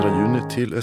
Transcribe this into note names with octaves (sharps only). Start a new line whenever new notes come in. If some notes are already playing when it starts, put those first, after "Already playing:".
Already playing: G#2 D#3 G#3 C#4 D#4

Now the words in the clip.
2 juni till